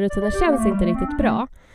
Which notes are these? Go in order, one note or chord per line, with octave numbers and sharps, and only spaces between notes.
D5
D5
G4
A#3
A3
G3
A3
C4
D4
A3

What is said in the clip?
rutinen känns inte riktigt bra.